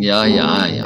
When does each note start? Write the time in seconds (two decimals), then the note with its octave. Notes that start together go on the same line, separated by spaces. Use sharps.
0.22 G#3 A3 B3 G4
0.68 A1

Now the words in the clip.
Ja, ja, ja.